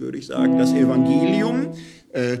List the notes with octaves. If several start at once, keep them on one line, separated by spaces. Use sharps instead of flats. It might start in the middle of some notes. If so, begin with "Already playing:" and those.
E3 C4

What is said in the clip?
würde ich sagen, das Evangelium äh,